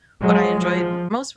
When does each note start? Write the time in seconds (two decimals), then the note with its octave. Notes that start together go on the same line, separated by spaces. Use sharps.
0.21 F#3 G#3
0.59 F3